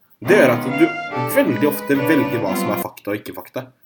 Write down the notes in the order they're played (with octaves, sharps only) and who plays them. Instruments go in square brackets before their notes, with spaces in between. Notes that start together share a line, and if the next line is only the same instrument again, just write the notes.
[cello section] D#3 G#3 B3 C#4 F4
F5
D4 G4 A4
G#3 B4
C#3 D4 B4 C#5
F#3 G3 B3 C4 F4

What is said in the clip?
det gjør at du veldig ofte velger hva som er fakta og ikke fakta.